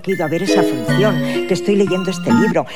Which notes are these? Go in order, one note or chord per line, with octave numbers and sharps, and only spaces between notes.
A6 C7
D#4 G#4 B4 E5
D3 B3 C#5 A#6 G7
F4
F3 F7
G#3 A#3 A5 A#6